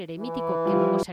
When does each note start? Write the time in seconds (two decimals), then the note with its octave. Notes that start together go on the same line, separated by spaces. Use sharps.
0.18 E3
0.65 F3 G3